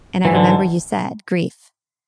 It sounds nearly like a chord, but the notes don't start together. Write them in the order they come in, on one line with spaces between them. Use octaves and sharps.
E3 G#2 D3